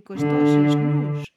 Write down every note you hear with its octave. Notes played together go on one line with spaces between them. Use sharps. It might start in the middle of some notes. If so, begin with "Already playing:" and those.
D3